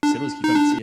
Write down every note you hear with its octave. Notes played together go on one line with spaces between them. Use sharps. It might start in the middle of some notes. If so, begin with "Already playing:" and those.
D4
D#4
D4